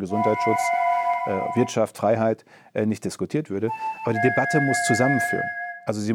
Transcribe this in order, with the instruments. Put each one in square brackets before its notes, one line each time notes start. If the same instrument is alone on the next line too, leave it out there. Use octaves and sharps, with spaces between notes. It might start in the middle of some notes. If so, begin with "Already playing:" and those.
[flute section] F5 F#5 B5
A5
F5 G#6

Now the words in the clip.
Gesundheitsschutz, äh, Wirtschaft, Freiheit äh, nicht diskutiert würde. Aber die Debatte muss zusammenführen. Also sie